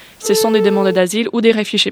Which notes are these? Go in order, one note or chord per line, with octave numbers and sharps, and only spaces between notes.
A4